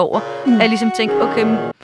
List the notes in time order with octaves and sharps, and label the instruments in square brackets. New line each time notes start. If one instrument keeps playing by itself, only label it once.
[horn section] A#2 C#3
F#4
[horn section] B2 D#3 F#3 [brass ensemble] C#4 F#4 G#4
[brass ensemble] E2 A#2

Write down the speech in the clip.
over, mm. at jeg ligesom tænkte, okay,